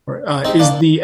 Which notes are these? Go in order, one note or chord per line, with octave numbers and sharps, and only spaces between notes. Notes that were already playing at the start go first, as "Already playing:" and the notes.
C4 D#4
A#3 D4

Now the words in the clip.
uh, is the